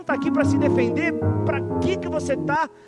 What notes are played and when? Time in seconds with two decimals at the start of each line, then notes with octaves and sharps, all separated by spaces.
0.10 C#4
0.26 C#4
0.42 G#2
0.58 F3
0.74 A#3
0.89 D#4
1.06 A#3
1.21 G#2
1.37 F3
1.53 G#4
1.70 F2
1.85 F2
2.01 F2
2.17 F2
2.33 D#3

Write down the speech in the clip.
está aqui para se defender, para que que você está